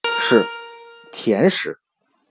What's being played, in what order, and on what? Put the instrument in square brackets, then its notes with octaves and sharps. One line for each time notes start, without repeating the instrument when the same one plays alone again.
[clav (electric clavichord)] A#4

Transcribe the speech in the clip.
是甜食。